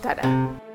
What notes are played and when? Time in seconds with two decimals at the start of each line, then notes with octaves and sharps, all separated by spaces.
0.23 C3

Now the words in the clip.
তারা